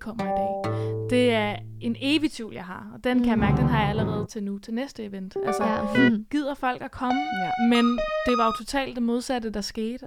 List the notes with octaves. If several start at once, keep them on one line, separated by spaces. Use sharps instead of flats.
G3
A2
C#2 B2 D3 E3 G3 C4
G#1 A2 C3 E3 F#3 G#3
G4
D5 F#5 D6
C5 D5 G#5 C#6
B2 G#3 B3 F#4 B4
F#5
D#6
D#5
D#6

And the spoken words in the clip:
kommer i dag. Det er en evig tvivl, jeg har, og den mm. kan jeg Mm. mærke, den har jeg allerede til nu, til næste event. Altså, ja. Gider folk at komme? Ja. Men det var jo totalt det modsatte, der skete.